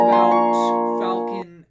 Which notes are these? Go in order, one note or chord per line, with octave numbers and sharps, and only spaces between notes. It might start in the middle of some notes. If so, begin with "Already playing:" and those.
Already playing: F3 A#3 D4 G#5 A#5
C6
C#6